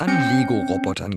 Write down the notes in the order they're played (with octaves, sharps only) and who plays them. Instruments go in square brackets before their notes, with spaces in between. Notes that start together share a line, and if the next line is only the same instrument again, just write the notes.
[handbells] C4 C#4 G6 C#7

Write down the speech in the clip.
an Lego-Robotern